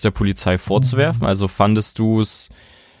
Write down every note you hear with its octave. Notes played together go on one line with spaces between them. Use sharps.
G2
C3
B2
A#2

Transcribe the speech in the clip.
der Polizei vorzuwerfen? Also fandest du es